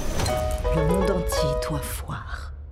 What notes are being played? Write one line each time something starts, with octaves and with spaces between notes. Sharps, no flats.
D#5 F#5
B4 D#5
A4 C#5
G#4 B4
A4 C#5
C#5
B4 D#5